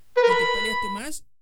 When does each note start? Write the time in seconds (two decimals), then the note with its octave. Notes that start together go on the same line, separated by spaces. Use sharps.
0.17 B4
0.23 A#4
0.29 B5